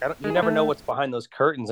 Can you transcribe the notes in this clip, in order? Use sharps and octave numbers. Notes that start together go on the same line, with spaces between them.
G#3
G#4
E4
A3